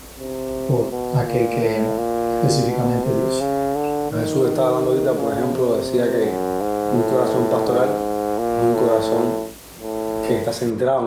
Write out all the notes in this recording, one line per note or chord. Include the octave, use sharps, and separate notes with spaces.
C3
B2
A#2
A2
A#2
B2
C3
C#3
D3
D#3
C#3
C3
F#2
G#2
A2
G#2
A#2
A2
A2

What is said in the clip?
por aquel que le llamó, específicamente Dios. Jesús estaba hablando ahorita, por ejemplo, decía que un corazón pastoral es un corazón que está centrado